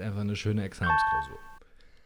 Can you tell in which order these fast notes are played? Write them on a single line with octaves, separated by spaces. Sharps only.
G6 C#6 A5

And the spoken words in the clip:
einfach eine schöne Examensklausur.